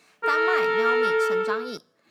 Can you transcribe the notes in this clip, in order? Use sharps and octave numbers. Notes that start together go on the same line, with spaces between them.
A4 A#4